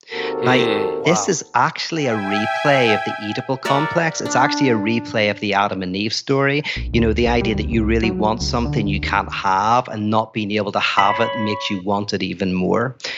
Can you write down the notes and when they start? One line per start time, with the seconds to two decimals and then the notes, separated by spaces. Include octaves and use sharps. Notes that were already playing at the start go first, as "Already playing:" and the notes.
0.11 D#2 C4 F#4 G4 A4 A#4
1.92 E5 G5 G#5 G#6
3.65 A#4 D5 E5 F#5
4.25 D4
6.77 A#1
6.94 D2
7.26 A#1
7.41 G3
7.55 D2
7.73 C2
8.03 F#3
8.41 C#2
8.65 D3
8.87 D2
9.03 D#2
10.99 C#5 B5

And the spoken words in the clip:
Now, Mm, this is actually a replay of the Oedipal complex. It's actually a replay of the Adam and Eve story. You know, the idea that you really want something you can't have, and not being able to have it makes you want it even more.